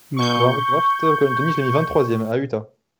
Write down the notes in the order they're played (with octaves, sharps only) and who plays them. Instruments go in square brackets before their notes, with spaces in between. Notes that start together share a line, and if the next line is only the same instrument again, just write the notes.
[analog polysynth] C#6 G6